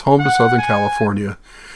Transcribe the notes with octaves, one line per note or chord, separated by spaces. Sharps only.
F#5
G#5